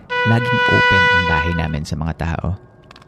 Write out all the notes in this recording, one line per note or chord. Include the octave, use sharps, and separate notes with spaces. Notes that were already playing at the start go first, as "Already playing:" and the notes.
B4
B4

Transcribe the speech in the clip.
laging open ang bahay namin sa mga tao.